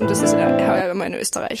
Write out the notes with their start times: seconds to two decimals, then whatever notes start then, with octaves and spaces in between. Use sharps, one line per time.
0.01 A2 E3 B4
0.19 D4
0.23 E4
0.45 C4